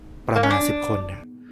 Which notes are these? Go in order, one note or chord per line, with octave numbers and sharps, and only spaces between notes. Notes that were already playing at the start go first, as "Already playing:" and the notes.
A#3
C#4
D4